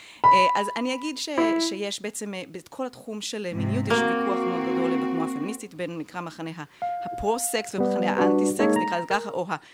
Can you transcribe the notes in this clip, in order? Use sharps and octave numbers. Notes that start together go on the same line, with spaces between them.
B5
E4
G#2 C3
A#3 C4 F#4
F5
G3 B3
G3 D4 F#4 B4
G#3 A#3 D#4 A4 C#5
A#5
A#4